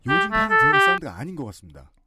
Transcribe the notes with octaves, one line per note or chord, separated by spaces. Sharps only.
G4
A3
A4
G4